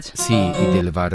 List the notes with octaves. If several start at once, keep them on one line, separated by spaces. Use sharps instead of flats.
F4
D3
F3 F#3 C#5